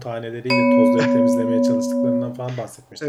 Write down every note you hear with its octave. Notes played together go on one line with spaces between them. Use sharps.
B3 C#5